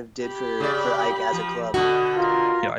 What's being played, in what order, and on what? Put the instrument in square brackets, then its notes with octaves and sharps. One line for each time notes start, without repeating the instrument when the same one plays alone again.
[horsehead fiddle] G4 B5
[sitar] C#3 D5
F3
[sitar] B2 D3 [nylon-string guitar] F#4
[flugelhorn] F4 [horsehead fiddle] A#4